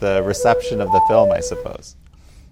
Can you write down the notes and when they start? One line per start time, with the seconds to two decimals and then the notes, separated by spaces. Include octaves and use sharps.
0.12 D5
0.38 B4
0.63 B4
0.87 A5
1.13 D5
1.38 B4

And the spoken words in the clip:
the reception of the film? I suppose.